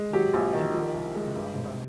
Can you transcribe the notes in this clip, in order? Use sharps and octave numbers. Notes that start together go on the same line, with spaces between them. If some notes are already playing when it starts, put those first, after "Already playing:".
Already playing: G#3
F#3 G4
A#1
D#3
F3
C2
G#3
G2
G#1